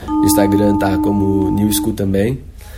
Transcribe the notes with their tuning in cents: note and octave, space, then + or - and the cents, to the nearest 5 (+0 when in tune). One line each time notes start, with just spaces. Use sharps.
D#4 -30 A5 +0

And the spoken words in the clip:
No Instagram tá como New School também.